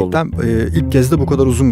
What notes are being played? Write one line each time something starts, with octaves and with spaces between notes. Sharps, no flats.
E2
C3
E2